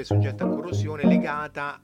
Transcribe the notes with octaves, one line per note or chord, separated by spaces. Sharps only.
G#2
F#3 A#3 D#4
G#2
F#3 A#3 D#4